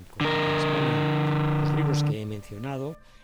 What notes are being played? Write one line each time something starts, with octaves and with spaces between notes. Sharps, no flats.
D3 A#4